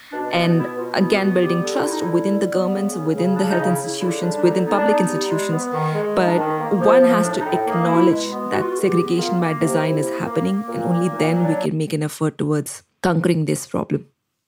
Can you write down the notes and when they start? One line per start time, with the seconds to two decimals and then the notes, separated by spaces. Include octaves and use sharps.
0.13 B2 D4
0.29 D4
0.34 B3
0.45 D#4
0.55 B2
0.60 E4
0.76 B2 F4
0.98 B3 E4
1.19 B3 F#4
1.41 G3 G4
1.63 D3
1.73 F4
1.83 D3 E4
1.91 D#4
2.00 E4
2.06 G3
2.27 G3
2.50 B3
2.71 C#3
2.92 C#3
3.14 C#3
3.35 C#3 D4
3.51 D#4
3.57 C#3
3.68 E4
3.79 C#3
3.84 E4
4.00 D3 E4
4.21 G3 D4
4.37 D4
4.43 D3 D#4
4.64 B3 D#4
4.77 D4
4.86 B3 D#4
5.08 G3
5.29 G#3
5.51 B3
5.73 D#3
5.94 G#3
6.16 D#3
6.26 D4
6.37 D#3
6.58 A#3
6.80 F3
7.01 F3
7.23 A2 D4
7.40 D#4
7.44 A2
7.55 E4
7.66 A#3
7.71 D#4
7.88 B2 E4
8.10 G#3
8.31 B3
8.52 B3 F#4
8.61 F4
8.71 F#4
8.74 G#3
8.84 G4
8.96 B3
9.16 A#3 F4
9.39 A#3
9.60 C3
9.81 C3 E4
10.03 A#3
10.25 A#3
10.46 A#3
10.67 A#2
10.90 A#3
11.11 A#2 D#4
11.33 F#3
11.43 D4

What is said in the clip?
And again building trust within the governments within the health institutions within public institutions but one has to acknowledge that segregation by design is happening and only then we can make an effort towards conquering this problem